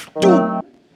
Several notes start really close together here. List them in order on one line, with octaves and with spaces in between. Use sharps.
D#3 F#3 C4 A3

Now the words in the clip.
Tout.